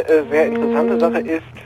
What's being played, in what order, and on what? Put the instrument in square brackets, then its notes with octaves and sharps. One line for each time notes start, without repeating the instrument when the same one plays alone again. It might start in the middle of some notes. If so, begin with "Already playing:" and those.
[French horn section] A#3